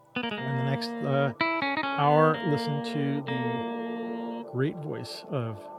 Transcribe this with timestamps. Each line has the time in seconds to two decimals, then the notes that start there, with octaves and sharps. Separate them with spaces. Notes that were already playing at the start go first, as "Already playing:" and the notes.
0.16 B3
0.23 A#3
0.31 G#3
0.38 A#3
1.41 E4
1.62 C#4
1.77 D#4
1.83 C#4
2.04 B3
2.34 A#3
3.28 A#3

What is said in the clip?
in the next uh, hour, listen to the great voice of